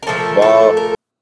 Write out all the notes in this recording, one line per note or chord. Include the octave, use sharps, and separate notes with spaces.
A#4
A#2 F3 A3 A4
A4
A#4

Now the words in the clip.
war